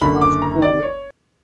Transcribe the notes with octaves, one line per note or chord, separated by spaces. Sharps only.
F#1 F#2 D3 B5
D6
A#5
D5
C#5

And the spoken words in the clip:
Com a escola.